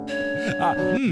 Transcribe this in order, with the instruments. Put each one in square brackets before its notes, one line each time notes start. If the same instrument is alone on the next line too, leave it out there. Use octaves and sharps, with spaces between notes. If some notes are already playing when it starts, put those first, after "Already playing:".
Already playing: [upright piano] G2 D3 A3 C#4
[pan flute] C#5
[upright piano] B2 F#3 B3 D4